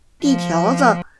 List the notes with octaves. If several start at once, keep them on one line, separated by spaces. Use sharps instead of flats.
F3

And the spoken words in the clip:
递条子